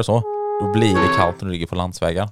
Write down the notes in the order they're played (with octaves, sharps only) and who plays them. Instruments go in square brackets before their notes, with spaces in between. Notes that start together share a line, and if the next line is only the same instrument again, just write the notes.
[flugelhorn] G#4
[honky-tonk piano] C3 E3 A4 [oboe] C#5